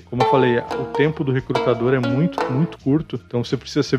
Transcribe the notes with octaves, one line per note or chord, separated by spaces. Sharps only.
A3 A4 G5
E3 A#3
A#4
A#3 E4
C#4
E3 A3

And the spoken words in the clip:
Como eu falei, o tempo do recrutador é muito, muito curto, então você precisa ser